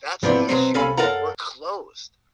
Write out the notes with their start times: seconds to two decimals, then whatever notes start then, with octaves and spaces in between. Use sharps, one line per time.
0.23 G#2 F3 B3 C4 D4 E4
0.49 B2 F#3 C4
0.74 C2 C#4 A4 F5 G#5 B5
0.97 F#2 A4 A#4 F5 F#5 A#5